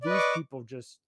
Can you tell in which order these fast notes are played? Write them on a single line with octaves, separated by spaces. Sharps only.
D5 B4 D#5 C#6 D6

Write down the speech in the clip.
These people just